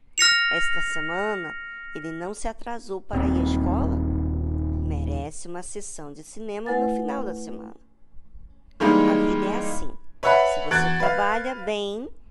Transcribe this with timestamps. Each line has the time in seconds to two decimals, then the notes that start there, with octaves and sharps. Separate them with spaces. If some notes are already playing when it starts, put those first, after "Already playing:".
0.18 F6 A#6 C#7 F7
3.13 D#1 C4
6.66 A3 E4 B4 F#5 G#5 A6
8.80 E3 G3 G#3 A#3 D#4
10.23 B4 C#5 E5 F#5 A5 B5
10.71 E2 F#4 F#6 G#6 A6 D7
11.00 B4 F5